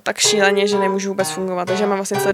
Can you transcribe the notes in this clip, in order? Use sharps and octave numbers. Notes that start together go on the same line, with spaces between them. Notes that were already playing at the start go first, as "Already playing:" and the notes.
D#3 G#4 G#5
G3 A#3
D#3
F#3 A3
C#3 G4 G5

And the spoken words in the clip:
tak šíleně, že nemůžu vůbec fungovat. Takže já mám vlastně celý